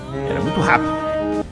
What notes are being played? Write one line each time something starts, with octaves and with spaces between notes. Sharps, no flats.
C#3
A#4
D#4
D#4
D#4
D#4
G#3